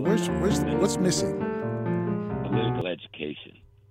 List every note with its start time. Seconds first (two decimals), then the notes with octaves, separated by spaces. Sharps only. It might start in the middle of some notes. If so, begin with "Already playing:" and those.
0.05 F3
0.28 D#2
0.51 D3
0.72 A#3
0.96 D#3
1.17 G3
1.41 A3
1.62 A#2
1.86 F3
2.07 G#3
2.30 C2
2.52 B2